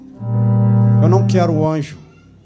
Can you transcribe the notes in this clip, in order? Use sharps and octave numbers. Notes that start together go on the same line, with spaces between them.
A#2 G3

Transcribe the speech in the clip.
eu não quero o anjo,